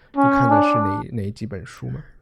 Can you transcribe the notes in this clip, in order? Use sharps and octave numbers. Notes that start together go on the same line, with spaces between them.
C#4
D4